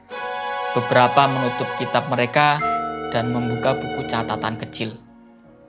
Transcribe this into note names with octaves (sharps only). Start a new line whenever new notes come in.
B4 C#5 F#5 G#5
D#2 A4 F5 F#5 E6 C7